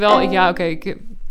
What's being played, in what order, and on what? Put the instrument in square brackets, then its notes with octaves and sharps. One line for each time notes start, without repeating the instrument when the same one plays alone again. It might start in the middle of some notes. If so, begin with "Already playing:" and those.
[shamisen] D#3 F#3 C4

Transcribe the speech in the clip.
wel... Ik, ja, oké, ik eh,